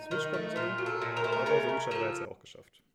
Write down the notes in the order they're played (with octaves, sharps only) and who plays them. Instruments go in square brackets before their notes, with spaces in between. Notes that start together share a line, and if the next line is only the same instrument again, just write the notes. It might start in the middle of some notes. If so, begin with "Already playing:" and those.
Already playing: [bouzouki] D#4
D#3
A3
A#2 F4
F#3
A4
A#2
A#4
A3 C5
A#4
C#3 A#4
C#3
F3 A4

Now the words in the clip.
Switch kommen soll. Aber The Witcher 3 hat es ja auch geschafft.